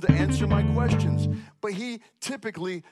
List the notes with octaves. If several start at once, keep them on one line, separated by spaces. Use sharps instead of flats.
E2 D3 C4
D4
C4
A#3
E2 D3 A3
G2 D3